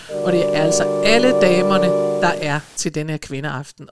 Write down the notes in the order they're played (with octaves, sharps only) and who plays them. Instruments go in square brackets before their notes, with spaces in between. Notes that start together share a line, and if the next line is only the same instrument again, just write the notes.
[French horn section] D3 G3 F#4 A#4 D5